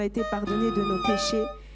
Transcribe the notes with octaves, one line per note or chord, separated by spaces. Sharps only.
D#5
D2 F4 D#6
D5 G5